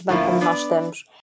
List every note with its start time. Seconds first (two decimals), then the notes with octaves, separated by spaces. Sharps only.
0.09 A2 D3 F3 A#3 E4
0.41 B3 D4 D5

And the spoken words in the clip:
bem como nós estamos,